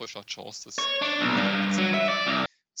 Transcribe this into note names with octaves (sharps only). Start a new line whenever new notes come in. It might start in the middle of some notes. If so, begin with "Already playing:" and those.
C#5
D4
B1
G2
F#3
E5
D5
C2